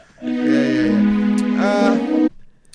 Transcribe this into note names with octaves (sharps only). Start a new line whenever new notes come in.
B3 D#4
G#3 B3
G#3 B3
A#3 C#4
B3 D#4